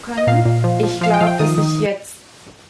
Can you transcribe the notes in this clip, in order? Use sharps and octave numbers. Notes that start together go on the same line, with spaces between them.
D#5
A#2 F5
A#2
F3
F3
F3 F5
G5
F3 F5
G5
D#3 D#6
D#3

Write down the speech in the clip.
können. Ich glaube, dass ich jetzt